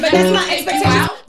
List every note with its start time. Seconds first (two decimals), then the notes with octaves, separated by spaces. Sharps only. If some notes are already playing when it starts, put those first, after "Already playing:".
0.13 F#3
0.34 F#7
0.71 G5
0.84 A#1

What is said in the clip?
But that's my take you expectations. out?